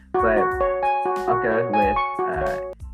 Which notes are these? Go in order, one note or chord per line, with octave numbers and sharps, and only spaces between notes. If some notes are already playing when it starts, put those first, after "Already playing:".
F#4
F#4
C#5
G#5
F#4
F#4
C#5
G#5
C#6
F#4
C#5